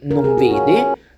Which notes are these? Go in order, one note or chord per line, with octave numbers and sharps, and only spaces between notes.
A#4
G#4
F#4
C#4 F4